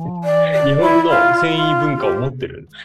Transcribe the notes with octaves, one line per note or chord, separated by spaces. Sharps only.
D5
D5
E4
F4
F4
G4